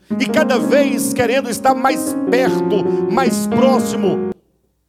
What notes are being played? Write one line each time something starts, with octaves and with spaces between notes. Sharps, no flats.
G#3
A#3
C4
D#4
C#4
C4
D#4
C#4
F#3
F3
F#3
G#3
A#3
A#3
G#3
F#3